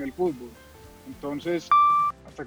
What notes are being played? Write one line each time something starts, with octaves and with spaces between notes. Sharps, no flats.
D6